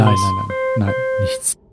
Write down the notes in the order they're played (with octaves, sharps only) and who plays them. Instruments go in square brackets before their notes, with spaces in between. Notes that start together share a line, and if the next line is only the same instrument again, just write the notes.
[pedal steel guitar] C6
C5
C5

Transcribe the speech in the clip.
Nein, nein, nein, nein, nichts.